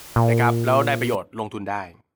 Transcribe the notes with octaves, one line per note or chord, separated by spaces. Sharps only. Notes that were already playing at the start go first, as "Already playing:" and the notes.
A#2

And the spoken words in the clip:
นะครับแล้วได้ประโยชน์ลงทุนได้